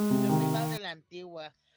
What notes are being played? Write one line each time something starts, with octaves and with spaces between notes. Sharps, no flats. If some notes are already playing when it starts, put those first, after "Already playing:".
Already playing: G#3
C3
D#3